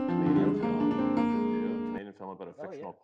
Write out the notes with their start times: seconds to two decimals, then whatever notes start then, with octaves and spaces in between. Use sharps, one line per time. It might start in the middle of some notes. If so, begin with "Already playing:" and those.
Already playing: C4 D4
0.08 F3
0.18 D#3
0.26 D3
0.36 G3
0.44 G#3
0.63 A#3
0.80 D4
0.91 D4
0.98 C4
1.17 A#3
1.34 G#3